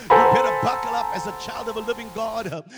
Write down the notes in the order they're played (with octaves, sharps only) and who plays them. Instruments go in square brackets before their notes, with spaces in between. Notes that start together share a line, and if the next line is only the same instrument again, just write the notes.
[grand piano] A4 C5 F#5 G#5 A#5 B5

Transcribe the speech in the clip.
You better buckle up as a child of a living God.